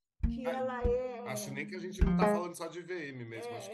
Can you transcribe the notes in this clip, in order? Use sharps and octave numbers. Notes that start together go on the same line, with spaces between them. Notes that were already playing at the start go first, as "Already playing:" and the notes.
A#3
G#3
G#3
F3
G#3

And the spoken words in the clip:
que Ah, ela Acho é nem que a gente não está falando só de VM mesmo, acho É,